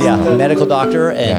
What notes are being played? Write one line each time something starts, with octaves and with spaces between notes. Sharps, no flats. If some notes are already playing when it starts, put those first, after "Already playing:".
G3 E4
F#4
D4
G4
B3 A4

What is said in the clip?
yeah, though. medical doctor and Yeah.